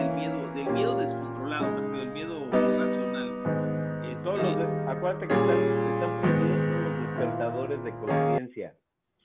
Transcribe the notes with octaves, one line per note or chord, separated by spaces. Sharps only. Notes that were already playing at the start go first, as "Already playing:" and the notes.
Already playing: E3 A#3 C#4 E4
A#2 A#3 C#4 G4
C#3 G#3 D#4
G3 B3 D#4
G#2 D#3 G#3 B3 D#4
D#3 G3 A#3 D#4 G#4
A#2 G3 C#4 G#4
G#2 D#3 G#3 B3
A#2 A#3 E4
D#3 A#3 C#4 G#4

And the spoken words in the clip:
del miedo, del miedo descontrolado, me refiero, del miedo irracional, ¿no? Todos los este acuérdate que están, están prohibidos todos los despertadores de conciencia.